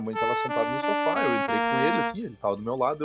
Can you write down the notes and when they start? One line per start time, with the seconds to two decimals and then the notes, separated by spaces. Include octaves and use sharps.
0.15 A4
0.49 D4
0.83 D4
1.15 C#4
1.48 A#3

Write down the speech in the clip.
mãe tava sentada no sofá, eu entrei com ele assim, ele tava do meu lado,